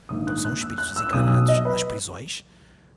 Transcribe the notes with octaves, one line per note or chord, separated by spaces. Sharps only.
A#1 G#2 D#3 A#3 D#6
F#6
F#6
E6
F#6
E6
E6
B1 B2 F#3 D#6
D#5
B4